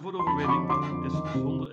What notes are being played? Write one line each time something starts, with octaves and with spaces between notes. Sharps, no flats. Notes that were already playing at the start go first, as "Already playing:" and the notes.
C6
F2 A5 B5
D6
F2 B5 C#6
D3 C6 D6
F2
D#3
C3